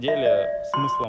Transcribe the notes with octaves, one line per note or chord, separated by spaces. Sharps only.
E5
D5
C6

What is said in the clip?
деле смысла